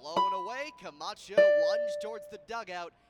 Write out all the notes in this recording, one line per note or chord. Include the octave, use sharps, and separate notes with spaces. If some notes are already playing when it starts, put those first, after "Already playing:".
B5
D5